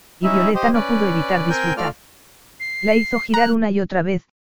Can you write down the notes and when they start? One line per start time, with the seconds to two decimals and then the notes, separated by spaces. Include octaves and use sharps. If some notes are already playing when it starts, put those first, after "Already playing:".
0.24 C#4 D#4 E4 E5
0.55 G4 C5 D#5
0.74 C#4 B4 D5
1.50 C4 A#4 G5 G#5 G6
1.77 A3 F4 D5 F6
2.60 C7
3.34 A#5 F#6